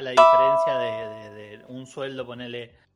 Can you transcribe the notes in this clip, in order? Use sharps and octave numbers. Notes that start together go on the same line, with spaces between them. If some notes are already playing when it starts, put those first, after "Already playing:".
E5 B5 D6